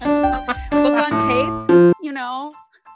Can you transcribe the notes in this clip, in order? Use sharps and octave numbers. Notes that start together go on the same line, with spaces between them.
D4
G5
D4
A2
F3